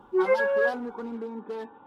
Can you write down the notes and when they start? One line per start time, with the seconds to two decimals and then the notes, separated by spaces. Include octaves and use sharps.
0.12 F#4
0.24 C5
0.36 C#5